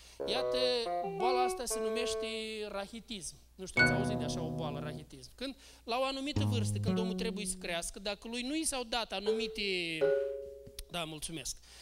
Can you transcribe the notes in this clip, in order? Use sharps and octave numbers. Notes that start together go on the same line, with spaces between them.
C#2
B2
F3
G4
F#4
A3
D#2 B2 F#6 C#7
G#2
F#3
A4
G4 G#4 C#5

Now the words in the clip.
Iată, boala asta se numește rahitism. Nu știu, ați auzit de așa o boală, rahitism. Când, la o anumită vârstă, când omul trebuie să crească, dacă lui nu i s-au dat anumite... Da, mulțumesc.